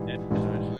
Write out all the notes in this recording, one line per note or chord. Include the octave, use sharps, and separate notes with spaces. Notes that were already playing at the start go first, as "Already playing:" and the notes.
Already playing: A#1 G#2 E3 G3
A#1 G#2 E3 G3